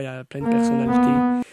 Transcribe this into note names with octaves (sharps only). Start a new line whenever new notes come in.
A#3
B3